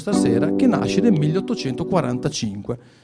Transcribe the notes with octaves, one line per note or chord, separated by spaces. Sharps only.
G2 G3 B3 D4 F#4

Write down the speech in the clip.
stasera, che nasce nel 1845,